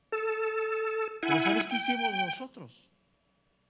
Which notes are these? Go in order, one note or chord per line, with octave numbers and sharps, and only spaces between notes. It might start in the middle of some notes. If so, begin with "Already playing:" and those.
A4
E4 F#5 G#5
G5